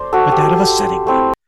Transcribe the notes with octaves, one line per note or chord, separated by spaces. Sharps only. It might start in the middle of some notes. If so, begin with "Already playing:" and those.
Already playing: A3 C5 D5
F#4 A4
G4
A3 C4 E4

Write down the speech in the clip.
but that of a setting one.